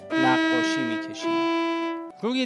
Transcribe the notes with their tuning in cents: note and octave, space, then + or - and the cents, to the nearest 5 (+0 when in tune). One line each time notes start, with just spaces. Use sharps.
E4 -40
E4 +15